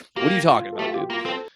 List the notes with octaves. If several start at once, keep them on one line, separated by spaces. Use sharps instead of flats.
A#3 G4
F4
A4
A3 G4
F4
G4
A#3 F4
C4 A4